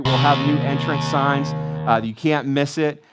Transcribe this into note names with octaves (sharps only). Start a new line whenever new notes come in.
D#2 C3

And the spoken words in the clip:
We'll have new entrance signs. Uh, you can't miss it.